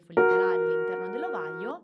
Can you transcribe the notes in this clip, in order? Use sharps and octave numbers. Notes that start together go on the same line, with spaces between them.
F#4 A#4